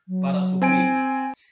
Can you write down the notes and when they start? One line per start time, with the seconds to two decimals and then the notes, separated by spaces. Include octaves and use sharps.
0.08 F#3
0.62 C4 G#5 D7